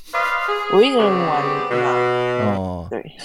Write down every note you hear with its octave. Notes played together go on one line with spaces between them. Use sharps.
B4 C5 D5 D#5 F5
G#4
C#3 G3 B3 C4 G4 G#4
B2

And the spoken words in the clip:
我一个人玩啦。哦，对。